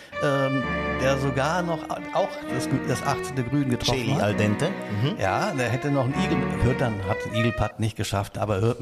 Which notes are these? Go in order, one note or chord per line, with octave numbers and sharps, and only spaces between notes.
D5
D2 D3 F3
D#4
D4
F2 F3 A#3 D#4
F#4
D4
B2 F#3 B3 D#4
F4
D2 D3 F#3 A#3 F#4
A#4
B4
D#5